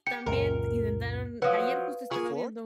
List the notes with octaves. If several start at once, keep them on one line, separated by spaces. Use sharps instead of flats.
G4 C#7
C#2 F#2 A#2 A#4
F3 F#3 B4 C#5 F5 D#6
F4 G#4 C#6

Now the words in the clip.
también intentaron. Ayer justo estaba viendo